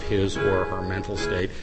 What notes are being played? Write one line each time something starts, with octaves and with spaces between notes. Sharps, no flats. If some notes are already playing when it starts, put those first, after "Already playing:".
Already playing: C#4 E4 G#4
C#4 E4 G#4 B4
C#4 E4 G#4 B4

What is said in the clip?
his or her mental state